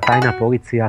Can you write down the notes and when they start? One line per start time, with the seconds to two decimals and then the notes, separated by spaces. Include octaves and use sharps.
0.03 B5
0.12 G#4
0.22 F#4